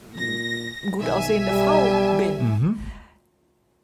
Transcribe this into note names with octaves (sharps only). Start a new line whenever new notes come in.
A#2 A#6
B1 D#3 E5 G#5
G3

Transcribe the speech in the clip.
gut aussehende Frau bin. Mhm.